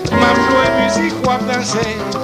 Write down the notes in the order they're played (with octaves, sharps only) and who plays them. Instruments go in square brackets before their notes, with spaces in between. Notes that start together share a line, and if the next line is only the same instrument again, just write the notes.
[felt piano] A1 E2 [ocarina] C#4 [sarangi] A#4 [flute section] B4 C#5 C6
[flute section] E4 C#5 [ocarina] E5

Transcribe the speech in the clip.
Map jowe mouzik wap danse